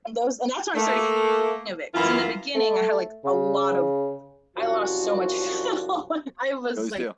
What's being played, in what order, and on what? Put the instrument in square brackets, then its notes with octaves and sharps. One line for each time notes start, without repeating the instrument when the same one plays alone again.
[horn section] A3 A#3
F#2 E3 E4 F4 F5 B5
[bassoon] A3
C#3
[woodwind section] C2 F#2 F3 F#4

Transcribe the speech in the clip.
And those, and that's when I started getting of it. Because in the beginning, I had like a lot of, I lost so much film. I was like do.